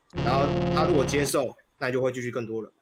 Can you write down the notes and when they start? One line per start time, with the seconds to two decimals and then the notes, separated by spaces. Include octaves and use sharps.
0.16 D#1 C#3 F3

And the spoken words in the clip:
然后他如果接受，那你就会继续更多人。